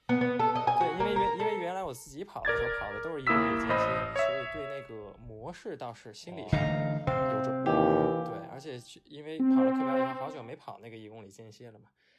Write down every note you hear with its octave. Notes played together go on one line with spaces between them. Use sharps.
B3
B3
A4
D#5
G#5
F#4
A#3
A#4
A4
A#4 D5 G#6 A6
D#2 A#3 E4 D#6 E6 B6
A1 C5 D#5 B5
C#5 E5
D3 E3 A3 D#4 F5 A#5
C3 C4 F5
D#2 E3 G4
C4